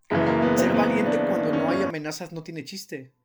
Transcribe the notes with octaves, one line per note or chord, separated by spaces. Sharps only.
F#1 F#2 C#3 E3 G#3
A#3
B3
C4
A#3
B3
D4
C#4
C#4